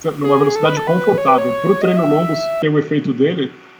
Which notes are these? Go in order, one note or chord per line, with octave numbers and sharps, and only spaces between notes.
G#4
A4
B4
A4
B4
C#5
B4
C#5
D#5
E5